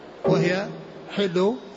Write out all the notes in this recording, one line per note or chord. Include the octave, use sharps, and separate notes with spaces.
D#3 E3 G#3 A#3 G4 C#5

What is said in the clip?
وهي حل